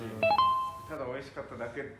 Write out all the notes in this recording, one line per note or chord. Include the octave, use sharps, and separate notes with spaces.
E5
G#5
C6